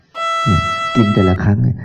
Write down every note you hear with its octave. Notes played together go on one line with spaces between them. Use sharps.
E5